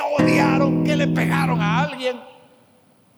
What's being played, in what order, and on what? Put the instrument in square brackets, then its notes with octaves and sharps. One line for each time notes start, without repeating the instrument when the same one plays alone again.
[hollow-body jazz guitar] E2 G#2 B2 D#4